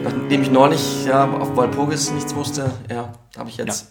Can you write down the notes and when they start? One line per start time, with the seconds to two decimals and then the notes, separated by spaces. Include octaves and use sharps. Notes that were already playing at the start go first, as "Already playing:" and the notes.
Already playing: A1 C#3 F3
0.31 G3
0.75 B3
1.19 D#3
1.63 G#3
2.07 D3 B3